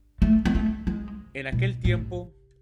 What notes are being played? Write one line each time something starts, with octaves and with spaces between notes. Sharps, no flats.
A3
B3
A3
G#3
B2
A2